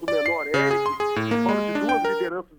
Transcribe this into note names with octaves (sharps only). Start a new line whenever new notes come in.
D5
C7
C#3
G#4
C6
G#4
A2
A#3
G#3
D4
G5
A#4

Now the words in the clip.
do menor Eric, eu falo de duas lideranças